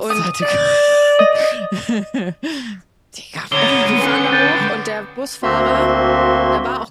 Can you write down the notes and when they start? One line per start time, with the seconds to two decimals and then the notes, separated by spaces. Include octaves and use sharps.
0.10 D#6
0.42 D5
1.19 D#5
3.52 D3 B3 C#5 A#5 G#6 A6 G7
3.98 C#4 A4 B4 C#7
4.32 G5 C#6 G6 A6
5.43 D2 A#3 C4 F#4 E5 C6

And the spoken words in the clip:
Kurzzeitig. Digga. Wir fahren da hoch und der Busfahrer, da war auch